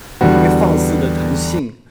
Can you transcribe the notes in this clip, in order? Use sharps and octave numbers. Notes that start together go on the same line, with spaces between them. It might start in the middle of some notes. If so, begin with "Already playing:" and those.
E2 D3 G3 B3 F#4